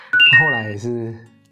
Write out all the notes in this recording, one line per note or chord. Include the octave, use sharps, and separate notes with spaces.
F#6
F7
E7
A#6